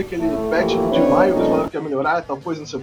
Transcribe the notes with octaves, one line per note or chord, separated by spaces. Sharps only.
A2 A3
E3 F3 A3 A#3 E4 G4
B3 C4 D4 D#4 B4 C#5
A#2 F3 G3 A3 C#4 D#4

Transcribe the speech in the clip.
aquele patch de maio que eles falaram que ia melhorar, tal coisa, não sei o